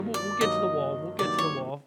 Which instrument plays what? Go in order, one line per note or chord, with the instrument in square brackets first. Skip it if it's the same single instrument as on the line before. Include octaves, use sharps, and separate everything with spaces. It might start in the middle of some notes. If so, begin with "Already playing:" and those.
Already playing: [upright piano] G2 D#3 F#3 A#3
[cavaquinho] D5
[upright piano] G2 D#3 F#3 A#3 [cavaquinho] D#5
[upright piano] G2 D#3 F#3 A#3 [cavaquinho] D5
[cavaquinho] C#5